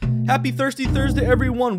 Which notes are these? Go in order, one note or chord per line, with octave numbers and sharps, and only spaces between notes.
B2 A3
B1 G2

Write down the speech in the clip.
Happy Thirsty Thursday, everyone.